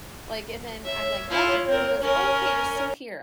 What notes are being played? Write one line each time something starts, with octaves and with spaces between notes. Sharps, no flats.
C#5 E5
E4 F4
C4 A#4
C#4 A#4
C#5